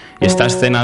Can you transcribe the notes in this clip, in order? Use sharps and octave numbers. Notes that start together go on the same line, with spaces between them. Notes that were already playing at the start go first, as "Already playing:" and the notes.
F#3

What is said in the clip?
y esta escena